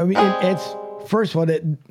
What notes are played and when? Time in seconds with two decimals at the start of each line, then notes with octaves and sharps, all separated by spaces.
0.15 G3 G#3 C4 F4 G#4